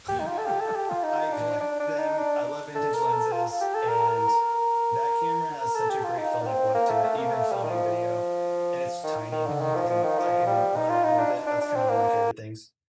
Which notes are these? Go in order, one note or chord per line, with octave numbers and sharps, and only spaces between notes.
G4
D#4
F4
A4
G4
A4
G4
F4
D#4
D4
D4
D4
D#4
D4
A4
A#4
A4
F4
G4
A4
A#4
A#4
A#4
A#4
A4
G4
F4
D#4
A#3
C4
A#3
A3
A3
A#3
A3
G3
D#3
F3
D#3
D#3
D3
D#3
F3
F3
D#3
F3
G3
D#4
F4
D#4
D4
D4
D4
C4
A#3